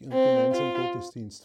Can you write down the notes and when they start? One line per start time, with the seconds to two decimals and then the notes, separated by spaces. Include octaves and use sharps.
0.12 C4
0.52 F4